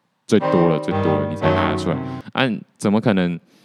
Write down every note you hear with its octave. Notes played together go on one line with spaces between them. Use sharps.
D#3 G3 C4
G2 D#3 G3
F#2 D#3 F#3 A3 C#4
C3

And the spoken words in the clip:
最多了，最多了，你才拿得出来。按、怎么可能